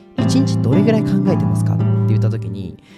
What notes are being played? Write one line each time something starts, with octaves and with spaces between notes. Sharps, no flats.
A2 E3 G3 C4
C3 E3 G3 D4
A2 E3 G3
A2 G3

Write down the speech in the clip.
1日どれぐらい考えてますかって言った時に、